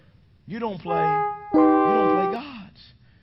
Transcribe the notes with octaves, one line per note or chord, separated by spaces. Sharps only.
G#4
D#4 G4 B4 C6